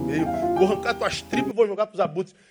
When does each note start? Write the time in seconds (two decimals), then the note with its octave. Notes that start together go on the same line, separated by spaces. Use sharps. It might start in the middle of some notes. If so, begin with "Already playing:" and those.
Already playing: E2 C#3 E3 G3
0.19 G5
0.26 F5
0.34 E5
0.42 F4 F5
0.56 G4 G5
1.32 C3 G3 C#4 G#4 G#5